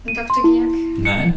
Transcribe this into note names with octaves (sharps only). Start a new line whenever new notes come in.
D#7
C6
E4
C#7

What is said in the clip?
Dr. Georg Nein?